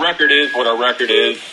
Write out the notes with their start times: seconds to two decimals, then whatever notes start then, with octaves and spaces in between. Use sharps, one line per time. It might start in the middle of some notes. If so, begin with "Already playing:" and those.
0.22 G#6
1.11 G#4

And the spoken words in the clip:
record is what our record is.